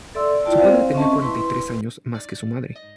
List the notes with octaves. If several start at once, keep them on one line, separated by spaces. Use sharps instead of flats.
A4 D5 E5 C6 E6
E4 F4 D5 G5 A5
C4 C5 F5
C4 C#4 D#5 E5 A5 C#6
E4 B4 C6